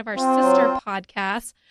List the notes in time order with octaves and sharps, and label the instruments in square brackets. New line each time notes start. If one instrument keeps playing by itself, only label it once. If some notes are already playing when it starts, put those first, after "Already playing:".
[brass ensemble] C4 [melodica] F4
[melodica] F#3